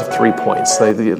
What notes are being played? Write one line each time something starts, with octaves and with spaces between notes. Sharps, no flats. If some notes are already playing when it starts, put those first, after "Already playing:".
Already playing: B4 C#5 E5
F#5
F#5
F#5
C#5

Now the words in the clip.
have three points. Like,